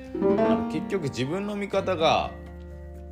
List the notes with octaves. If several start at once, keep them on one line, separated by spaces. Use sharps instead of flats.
F#3
G3
G#3
A3
A#3